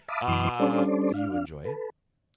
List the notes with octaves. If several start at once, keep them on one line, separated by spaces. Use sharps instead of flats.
E5 F5 A5 B5 D6 D#6
F#2 E3 C6 D6
G3 C#4 D4 A4 C5 D5
D4 F5
A4 B4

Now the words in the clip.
Uh, do you enjoy it?